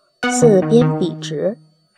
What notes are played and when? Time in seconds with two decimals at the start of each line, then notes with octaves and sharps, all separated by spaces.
0.23 B3 F#5
0.42 D#3
0.62 D#3
0.81 D#3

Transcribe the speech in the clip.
四边笔直，